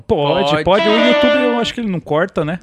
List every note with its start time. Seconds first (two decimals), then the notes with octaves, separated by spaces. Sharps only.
0.79 E4
0.89 D#4
0.98 D4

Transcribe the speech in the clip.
Pode, pode, Pode. O YouTube eu acho que ele não corta, né?